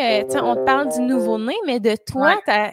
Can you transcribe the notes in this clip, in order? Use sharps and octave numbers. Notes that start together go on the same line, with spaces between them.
C3
C3
A#2
C3
D#3
F3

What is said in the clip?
euh, on te parle du nouveau-né, mais de toi,